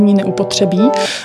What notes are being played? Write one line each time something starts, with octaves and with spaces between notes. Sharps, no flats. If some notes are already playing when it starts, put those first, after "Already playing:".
Already playing: G3
B2
G3
G3
G3 A4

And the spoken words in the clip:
ní neupotřebí,